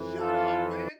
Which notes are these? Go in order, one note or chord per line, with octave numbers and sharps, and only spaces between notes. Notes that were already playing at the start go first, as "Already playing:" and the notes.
Already playing: F2 E3
F4 A4